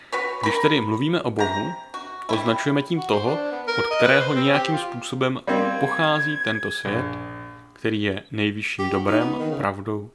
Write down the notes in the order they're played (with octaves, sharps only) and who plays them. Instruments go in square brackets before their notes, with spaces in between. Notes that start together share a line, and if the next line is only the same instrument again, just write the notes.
[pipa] F#4 B4 C#5
A#4 B5
C3 A#5
F#4
G3 E4
[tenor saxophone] F#4
C5
D4
B3
A#4
D#5
B4
C5
C4
G4
F4
[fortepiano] G3 A#3 C4 [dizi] G#6
[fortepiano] A#1
[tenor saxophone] G4
F#4
D#4
B3
D#3
C#3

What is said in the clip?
Když tedy mluvíme o Bohu, označujeme tím toho, od kterého nějakým způsobem pochází tento svět, který je nejvyšším dobrem, pravdou,